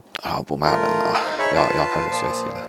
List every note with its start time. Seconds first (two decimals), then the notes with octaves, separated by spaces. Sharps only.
0.64 A3 F4 A#4
1.24 D#4 C5
1.39 D#4 G#4 C#5 E5 B5 C#6
1.55 F4 B4 F5 A5
2.09 A#2 F3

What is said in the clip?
啊，不骂人啊，要要开始学习了。